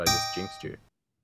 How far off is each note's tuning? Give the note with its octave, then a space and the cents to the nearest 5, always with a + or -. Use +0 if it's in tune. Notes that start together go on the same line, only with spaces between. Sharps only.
D#5 +0 G5 +0 D6 -10